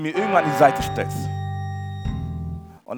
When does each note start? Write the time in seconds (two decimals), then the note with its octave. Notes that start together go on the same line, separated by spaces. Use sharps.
0.14 A2 E3 C#4 G4 G5
0.80 G2 D3 A#6
2.05 E2 B2 D3 G#3 C4